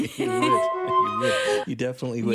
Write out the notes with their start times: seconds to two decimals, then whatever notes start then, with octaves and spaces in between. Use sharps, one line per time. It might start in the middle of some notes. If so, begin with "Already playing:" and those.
0.25 F#4
0.41 C6
0.54 E5
0.73 F#4
0.88 C6
1.04 D#6
1.21 C5
1.46 G#4